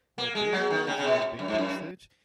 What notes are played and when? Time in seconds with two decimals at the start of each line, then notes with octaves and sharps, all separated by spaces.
0.18 A#3
0.35 G#3
0.52 F#3
0.70 D#3
0.87 C#3
0.98 C#3
1.04 B2
1.39 F#2
1.48 G#2
1.58 F#2